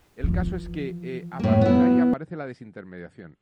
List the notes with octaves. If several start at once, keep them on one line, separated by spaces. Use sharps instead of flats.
E3 F3
A2 A#3
B3 E4